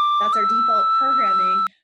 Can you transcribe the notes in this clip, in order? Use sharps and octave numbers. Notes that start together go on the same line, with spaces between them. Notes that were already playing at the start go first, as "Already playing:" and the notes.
Already playing: D6
E6